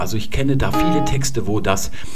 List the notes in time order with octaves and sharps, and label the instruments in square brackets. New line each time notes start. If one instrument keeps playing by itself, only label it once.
[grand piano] D#4 [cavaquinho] G#4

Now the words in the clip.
Also ich kenne da viele Texte, wo das